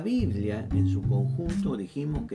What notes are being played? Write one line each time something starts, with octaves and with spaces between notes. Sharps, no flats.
F#2 A#2
G2 C#4
A2 C3
G3 G#3
D#3
A#3 D4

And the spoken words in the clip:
Biblia en su conjunto dijimos que